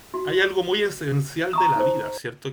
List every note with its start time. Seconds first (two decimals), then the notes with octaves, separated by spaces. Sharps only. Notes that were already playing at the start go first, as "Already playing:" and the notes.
0.14 F#4
1.53 A#5 C#6 D#6
1.76 D#4 C5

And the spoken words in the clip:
hay algo muy esencial de la vida, ¿cierto?